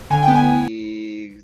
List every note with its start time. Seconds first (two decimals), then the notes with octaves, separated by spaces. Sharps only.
0.10 D3 G#5
0.23 G5
0.28 B3
0.35 G#5